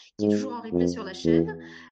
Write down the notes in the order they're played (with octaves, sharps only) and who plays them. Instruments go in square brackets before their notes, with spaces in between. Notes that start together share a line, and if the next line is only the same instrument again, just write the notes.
[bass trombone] G#2
F2
E2